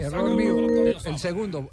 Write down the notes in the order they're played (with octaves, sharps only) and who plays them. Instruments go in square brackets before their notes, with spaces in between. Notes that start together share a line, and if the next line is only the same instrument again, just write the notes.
[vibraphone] C5
A#3 D#4 A#4
A#4
A#4
C5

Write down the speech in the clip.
Error mío. El, el segundo.